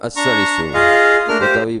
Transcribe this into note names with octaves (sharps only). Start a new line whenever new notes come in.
D4 A#5 C#6
F4 G#4 D#5 F5
A3 A#3 D4 A#4 F6
G4 C5